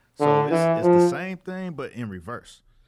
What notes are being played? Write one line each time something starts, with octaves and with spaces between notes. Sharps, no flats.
D3
E3
F3